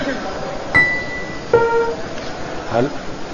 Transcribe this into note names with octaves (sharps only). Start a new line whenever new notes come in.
B6
A#4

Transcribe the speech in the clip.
هل؟